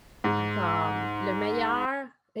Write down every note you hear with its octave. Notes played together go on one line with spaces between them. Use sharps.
G#2